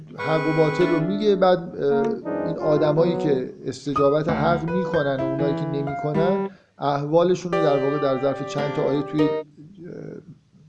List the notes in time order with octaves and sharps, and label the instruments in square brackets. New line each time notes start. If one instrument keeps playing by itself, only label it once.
[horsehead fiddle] C4 G#4 [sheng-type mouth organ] B4 C#6
[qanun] D4 F4 E5
[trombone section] A#3
F#2 E3 G#3 C4 D4 D#4
A1 G2 D#3 G3 F4
F#3 B3
[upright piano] D#6
D2
B4
G6
E4
E3
F5
G3
[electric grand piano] G4 D5
[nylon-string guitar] A#3 C4 D4
D#4 A#4 D#5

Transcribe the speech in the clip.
حق و باطل رو میگه بعد این آدمایی که استجابت حق می‌کنن و اونایی که نمی‌کنن احوالشون رو در واقع در ظرف چند تا آیه توی